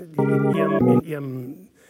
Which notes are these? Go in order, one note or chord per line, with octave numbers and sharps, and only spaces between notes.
C#3 G#3 G4 A#4
G3 E4 C#5
B2 F#3 A#3 B3 G#4